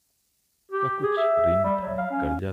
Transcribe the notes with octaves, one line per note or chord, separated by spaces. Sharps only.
G4
G#4
E5
G3
F#3
F5
C#4